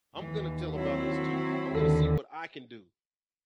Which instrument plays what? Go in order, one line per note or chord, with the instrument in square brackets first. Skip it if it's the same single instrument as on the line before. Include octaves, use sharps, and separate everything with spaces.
[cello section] D#2 [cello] E3
[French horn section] F#3 [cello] C4 E4
[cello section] D#2 D3 [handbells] A4